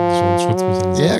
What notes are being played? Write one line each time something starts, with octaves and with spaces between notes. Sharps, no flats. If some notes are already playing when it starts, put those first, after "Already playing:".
Already playing: F3
F#3